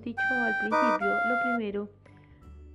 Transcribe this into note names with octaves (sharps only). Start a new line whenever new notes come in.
G5
D#4 B4 D6
F5